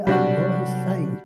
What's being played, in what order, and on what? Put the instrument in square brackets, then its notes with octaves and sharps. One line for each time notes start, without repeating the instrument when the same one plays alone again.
[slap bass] C3 F#3 [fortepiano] G3 D4 F#4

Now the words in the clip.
الواح سنگ